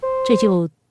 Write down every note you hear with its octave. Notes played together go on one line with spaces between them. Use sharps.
C5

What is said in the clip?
这就